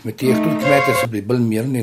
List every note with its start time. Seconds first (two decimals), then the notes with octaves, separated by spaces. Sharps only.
0.25 A3 D#4
0.61 C5 C#5 F5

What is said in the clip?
kmetijah, tudi kmetje so bili bolj mirni.